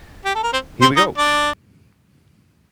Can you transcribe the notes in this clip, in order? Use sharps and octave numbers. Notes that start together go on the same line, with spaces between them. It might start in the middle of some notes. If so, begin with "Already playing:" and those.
G4
A4
A#4
C4 C5
C4 C5
D#4 D#5
D4 D5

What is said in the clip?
Here we go.